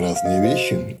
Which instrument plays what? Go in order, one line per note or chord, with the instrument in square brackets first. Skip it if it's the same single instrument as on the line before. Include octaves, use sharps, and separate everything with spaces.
[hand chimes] F5
D#5
F#4
C5